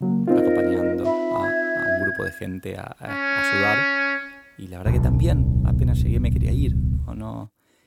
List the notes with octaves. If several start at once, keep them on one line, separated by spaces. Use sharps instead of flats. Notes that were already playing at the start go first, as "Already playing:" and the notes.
C#3 F#3 A#3
C4 D#4 F4 A#4 D#5
E5 B5
G#6
C#4
D1 B1